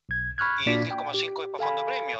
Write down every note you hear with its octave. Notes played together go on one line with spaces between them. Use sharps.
B1 G#6
B5 C#6 F6 F#6 G#6
A#2 A#3 D4 F#4 D5 B6
G5
G4
A4 F5 G#5 B5